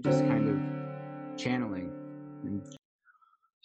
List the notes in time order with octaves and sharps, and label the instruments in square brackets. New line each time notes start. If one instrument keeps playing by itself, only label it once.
[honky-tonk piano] D3 F#3 C4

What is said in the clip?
just kind of channeling? And...